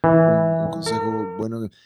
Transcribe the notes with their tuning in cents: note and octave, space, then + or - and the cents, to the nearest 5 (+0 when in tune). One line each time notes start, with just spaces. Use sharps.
E3 -10
A#4 -45